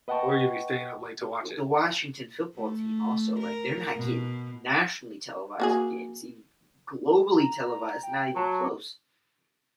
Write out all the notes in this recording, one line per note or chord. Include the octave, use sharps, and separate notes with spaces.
B4 D#5 F#5 G5 A5 C#6
A3
A#4
B2
A#3 F#4 G#4
A#5
G5
F#3 A5